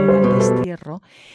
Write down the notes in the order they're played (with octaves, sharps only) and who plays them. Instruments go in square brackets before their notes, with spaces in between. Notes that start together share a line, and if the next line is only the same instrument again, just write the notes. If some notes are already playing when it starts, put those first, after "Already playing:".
Already playing: [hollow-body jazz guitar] G3 [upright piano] C#5 D5
[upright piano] C5
[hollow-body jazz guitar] B2 [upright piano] B4
[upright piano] A4